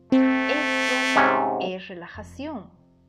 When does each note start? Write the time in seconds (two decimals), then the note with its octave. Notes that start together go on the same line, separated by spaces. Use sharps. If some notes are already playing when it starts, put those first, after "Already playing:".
0.12 A3 C4
1.16 G#2 C3 C#4